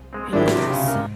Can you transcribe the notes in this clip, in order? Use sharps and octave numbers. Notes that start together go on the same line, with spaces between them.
G#3 C4
G#1 G#3 D4 E4 G4
C3
C#3
A#4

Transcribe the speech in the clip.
une grosse